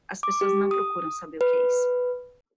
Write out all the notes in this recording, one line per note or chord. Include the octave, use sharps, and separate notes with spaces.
D6
G4
D#6
B4